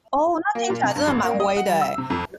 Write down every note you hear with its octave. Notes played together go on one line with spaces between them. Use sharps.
A#3
A#2
C3
G2
A1
A#3
D#5
F#5
G3
E6
C3
F2